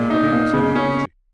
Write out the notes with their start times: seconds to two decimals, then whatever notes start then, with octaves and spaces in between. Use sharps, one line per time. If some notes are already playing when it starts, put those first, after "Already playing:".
Already playing: A#2 G#3
0.10 D#4
0.32 A#3
0.53 C#3
0.75 C#4